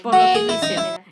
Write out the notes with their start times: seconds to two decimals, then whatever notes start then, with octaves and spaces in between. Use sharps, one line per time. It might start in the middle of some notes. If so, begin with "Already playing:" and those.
0.13 F#4
0.35 G#4
0.49 E4
0.62 D#4
0.77 E4